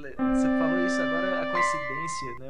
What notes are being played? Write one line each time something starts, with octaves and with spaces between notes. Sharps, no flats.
C4 D5
C6 B6